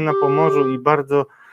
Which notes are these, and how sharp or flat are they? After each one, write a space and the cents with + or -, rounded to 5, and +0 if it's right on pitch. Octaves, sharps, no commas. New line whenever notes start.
G4 +0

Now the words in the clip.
na Pomorzu i bardzo